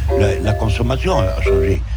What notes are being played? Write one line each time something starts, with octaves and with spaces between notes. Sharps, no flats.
F4 G4 C#5 F5 A5
D#5 F5
C#5 E5
G4 B4 D#5 D6 E6